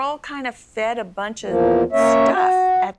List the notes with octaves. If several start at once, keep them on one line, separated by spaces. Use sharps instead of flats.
E2 F3 A#3
A#3 C#4 C#5 E5
F#4